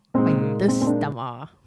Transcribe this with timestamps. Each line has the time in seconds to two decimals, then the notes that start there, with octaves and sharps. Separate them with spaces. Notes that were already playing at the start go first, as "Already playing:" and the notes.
0.14 A#2 G#3 C4 D#4
0.41 A#3
0.68 C4
0.81 C4
0.86 A#3 D4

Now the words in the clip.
vaid mm. Tõstamaa,